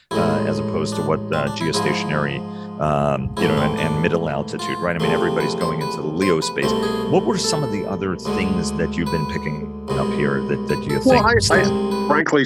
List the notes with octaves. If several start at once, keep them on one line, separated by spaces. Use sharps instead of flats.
A1 A2 G#3 E4
D4
C4
D4
E4
G#2 F3 G#3 E4
G#2 E3 A3 E4
C4
D4
F4
E2 C3 F3 A3
B4
C5
B4
C5
B4
C2 B2 A3 C5
G#4
A4
D2 D3 G#3
B4
C2 B2 G#3
B4
A4
G#4
C2 C3 G#3 G#4
B4